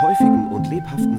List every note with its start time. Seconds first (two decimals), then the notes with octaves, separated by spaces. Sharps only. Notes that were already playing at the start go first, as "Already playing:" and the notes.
Already playing: G5
0.20 A3 C4
0.59 D#3
0.98 A3 C4